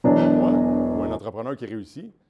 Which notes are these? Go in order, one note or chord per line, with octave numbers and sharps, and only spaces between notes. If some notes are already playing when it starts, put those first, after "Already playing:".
E1 E2 B2 F#3 D4